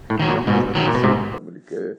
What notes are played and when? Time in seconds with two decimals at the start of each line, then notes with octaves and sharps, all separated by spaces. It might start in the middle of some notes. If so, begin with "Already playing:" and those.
0.10 A2
0.19 D#3 F#3
0.29 A#2
0.47 G#2 B2
0.75 D#3 F#3
0.88 A#2
0.95 B2
1.03 G#2 C3